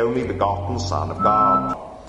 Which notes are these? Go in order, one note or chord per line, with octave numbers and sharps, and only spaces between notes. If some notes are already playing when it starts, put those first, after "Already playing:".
F#1
G3 A#3 C4 E6